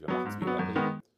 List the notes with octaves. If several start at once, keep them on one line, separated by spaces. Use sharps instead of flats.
F#3 B3
G#2
F#3
B3
F#2
D#3 G#3 B3